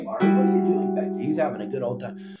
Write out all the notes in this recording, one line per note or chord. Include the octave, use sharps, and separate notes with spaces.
G3 E4 F#4